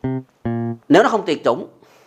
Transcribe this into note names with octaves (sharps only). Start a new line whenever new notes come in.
C3
A#2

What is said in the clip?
Nếu nó không tuyệt chủng,